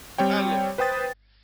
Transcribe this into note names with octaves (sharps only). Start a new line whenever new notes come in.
G3 C4 C#5 G5
B4 C5 G5 D#6 A6